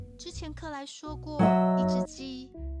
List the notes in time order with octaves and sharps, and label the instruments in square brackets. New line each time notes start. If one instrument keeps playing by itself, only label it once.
[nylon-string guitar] F#3 D#5 E5